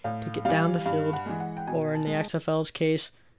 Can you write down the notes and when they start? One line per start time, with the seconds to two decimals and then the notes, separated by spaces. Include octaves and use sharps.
0.04 A2 F5
0.45 E3 G3 F5
0.85 G2 F5
1.13 F#5
1.26 E3 G#3
1.40 F#5
1.57 G5
1.67 B2 G#5
1.94 A5
2.07 G#3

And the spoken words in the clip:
to get down the field, or in the XFL's case,